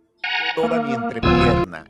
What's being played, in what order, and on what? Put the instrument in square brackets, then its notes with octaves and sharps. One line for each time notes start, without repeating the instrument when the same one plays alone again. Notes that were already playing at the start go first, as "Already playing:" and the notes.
[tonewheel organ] F#5 G#5 A#5
A#3
[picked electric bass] D#1 C#2 F3 [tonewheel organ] B3 G#5 E6 [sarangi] F4